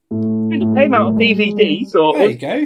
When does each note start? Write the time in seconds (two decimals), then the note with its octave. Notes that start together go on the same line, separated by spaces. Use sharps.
0.11 A2 A3
0.60 A2 A3
0.72 G#3
0.83 G#3
0.93 A2 A3
1.01 A#3
1.04 A2 A3
1.16 G3
1.27 G#3
1.44 G#3
1.57 G3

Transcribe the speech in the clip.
It came out on DVD, so There you go.